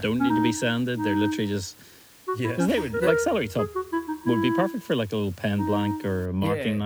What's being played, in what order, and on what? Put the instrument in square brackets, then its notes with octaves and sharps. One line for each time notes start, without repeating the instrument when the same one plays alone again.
[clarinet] C#4
D#4
D#4
F#4
E4
C#4
D#4
A#4
B4
A#4
G#4
F#4
E4
D#4
E4
D#4